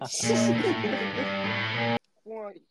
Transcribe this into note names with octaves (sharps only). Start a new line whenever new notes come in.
A#2
A2
G2
G2
A2
A#2